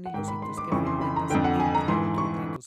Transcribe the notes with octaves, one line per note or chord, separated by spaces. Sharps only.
F#5
G#2 D#3 G5
B5
C6
D6
F2 C#3 E3 C#6
C6
B5
A#5
F2 D3 G5
F#5
G#5
A#5
G#2 E3 C6
C#6